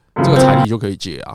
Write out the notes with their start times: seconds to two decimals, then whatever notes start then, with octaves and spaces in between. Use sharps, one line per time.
0.16 F#2 C#3 F3
0.36 C4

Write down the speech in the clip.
这个财力就可以借啊。